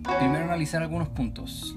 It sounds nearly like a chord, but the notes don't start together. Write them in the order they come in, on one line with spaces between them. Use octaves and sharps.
B4 F#4 C#4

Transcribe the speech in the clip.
primero analizar algunos puntos.